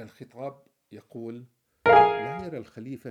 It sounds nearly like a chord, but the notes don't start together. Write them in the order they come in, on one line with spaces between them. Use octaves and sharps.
A#4 F5 G#4 G#5